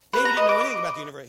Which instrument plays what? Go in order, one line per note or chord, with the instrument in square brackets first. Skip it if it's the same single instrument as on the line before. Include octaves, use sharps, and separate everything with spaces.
[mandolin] B4
A#5
D#5
D6
D6